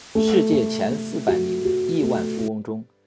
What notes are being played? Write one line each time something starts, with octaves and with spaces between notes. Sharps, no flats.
A3
A3
A3
F#4
F#4
A3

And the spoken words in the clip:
世界前四百名亿万富翁中，